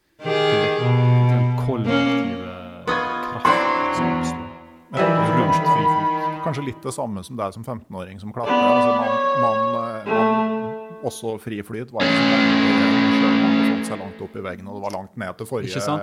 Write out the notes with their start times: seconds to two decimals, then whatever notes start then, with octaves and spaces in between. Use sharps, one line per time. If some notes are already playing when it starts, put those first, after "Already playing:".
0.22 D#3 G4 G#4
0.80 B2
1.85 A#3 C#4
2.87 B3 F4 D#5 C#6 D#6 G#6
3.45 F#3 C4 D4 E4 F#4 C6
3.95 E2
4.97 D#3 E3 G3 E5 B5
8.44 B3 D5
9.02 C#5
10.06 A3
12.01 A3 C#4